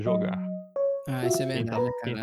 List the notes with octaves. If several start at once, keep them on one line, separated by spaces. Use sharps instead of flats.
F#3 D#5
C#5
F4 F#4 E5
B4 A#5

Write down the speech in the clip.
jogar. Ah, isso é verdade, quem tá, né, cara? Quem